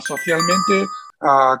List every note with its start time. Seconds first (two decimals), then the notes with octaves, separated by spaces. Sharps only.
0.06 G6
0.17 B6
0.28 A6
0.40 D6
0.51 D#6